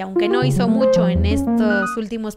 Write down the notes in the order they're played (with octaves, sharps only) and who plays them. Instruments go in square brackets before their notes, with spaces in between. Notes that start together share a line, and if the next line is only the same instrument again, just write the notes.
[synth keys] F4
G4
C#3
F#3
A3
C5
F3
E2
C#4
A#3
F#6
D#6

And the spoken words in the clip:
aunque no hizo mucho en estos últimos